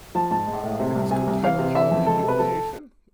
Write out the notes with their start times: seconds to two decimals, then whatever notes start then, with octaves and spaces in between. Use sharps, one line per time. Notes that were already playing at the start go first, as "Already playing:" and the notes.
0.15 F3 A5
0.31 G#2 A5
0.47 G#3
0.63 A2
0.80 C3
0.96 C2
1.11 C3 G#5
1.27 C2
1.43 E3 F5
1.59 C3
1.75 E3 E5
1.91 F2
2.07 G#3 A4
2.18 A4
2.23 C3
2.28 B4
2.39 F3 A4